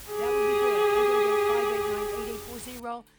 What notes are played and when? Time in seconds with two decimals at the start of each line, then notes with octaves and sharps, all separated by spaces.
0.11 G4 G#4